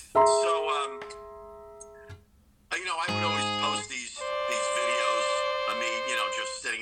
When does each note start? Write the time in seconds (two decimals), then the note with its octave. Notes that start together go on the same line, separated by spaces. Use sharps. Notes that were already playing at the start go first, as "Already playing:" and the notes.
0.15 G#4 E5 A#5 C6
3.09 G#2 G#4
4.21 C5 D5